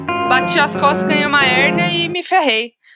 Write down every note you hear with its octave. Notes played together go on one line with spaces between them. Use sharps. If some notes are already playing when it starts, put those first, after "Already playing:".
Already playing: F#2 D#3
G#1 F4
G#1
F3
G#2
G#1 F#3
G#3
C#3
F#2
G#1 F3
G#3
D#3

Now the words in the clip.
bati as costas, ganhei uma hérnia e me ferrei.